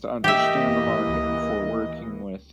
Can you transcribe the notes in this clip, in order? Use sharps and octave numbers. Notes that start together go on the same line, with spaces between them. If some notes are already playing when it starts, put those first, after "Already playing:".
E3 A#3 G4 D#5 E5